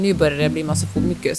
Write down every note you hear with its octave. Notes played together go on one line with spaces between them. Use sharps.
D2 C3 G3 B3
F2 D#3 B3 D#4
G2 D3 F3
G#1 G#2 G3 B3 D4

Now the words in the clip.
nybörjare blir man så fort, mycket,